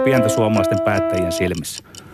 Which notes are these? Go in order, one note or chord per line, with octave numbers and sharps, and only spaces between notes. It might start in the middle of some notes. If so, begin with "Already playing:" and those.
Already playing: C4
E4
E4
E4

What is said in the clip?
pientä suomalaisten päättäjien silmissä.